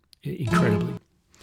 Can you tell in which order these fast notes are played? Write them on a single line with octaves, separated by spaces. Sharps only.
E4 F3 A3 G#3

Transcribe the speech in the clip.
incredibly.